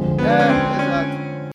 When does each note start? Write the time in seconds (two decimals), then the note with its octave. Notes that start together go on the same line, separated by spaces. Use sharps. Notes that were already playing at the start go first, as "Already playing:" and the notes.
Already playing: F2 D3 F3 G#3 C4
0.18 B3
0.30 D4
0.39 C#4
0.49 C4
0.79 C#4